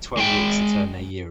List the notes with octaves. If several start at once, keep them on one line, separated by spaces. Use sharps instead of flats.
G#3 G5